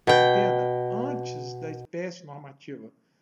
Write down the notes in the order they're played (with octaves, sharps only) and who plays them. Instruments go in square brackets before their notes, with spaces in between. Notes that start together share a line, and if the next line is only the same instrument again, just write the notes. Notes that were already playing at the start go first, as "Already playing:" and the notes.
[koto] B2 G5